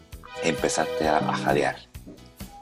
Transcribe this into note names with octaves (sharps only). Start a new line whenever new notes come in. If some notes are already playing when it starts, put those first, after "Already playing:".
B4 D#5 G5
C#3 G3 D#4